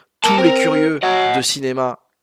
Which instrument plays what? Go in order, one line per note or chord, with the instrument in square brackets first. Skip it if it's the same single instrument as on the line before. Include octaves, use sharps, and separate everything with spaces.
[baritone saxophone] A#3 [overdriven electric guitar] A#4 A5
[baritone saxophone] C4 [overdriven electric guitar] A#4
[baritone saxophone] F#3 [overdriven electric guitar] D#5 F#5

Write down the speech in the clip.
tous les curieux de cinéma,